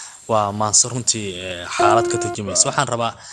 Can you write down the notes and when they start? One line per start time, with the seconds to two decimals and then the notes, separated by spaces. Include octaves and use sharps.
1.79 F4